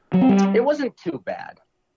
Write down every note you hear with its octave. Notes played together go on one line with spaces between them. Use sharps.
F#3
C4
G3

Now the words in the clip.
It wasn't too bad.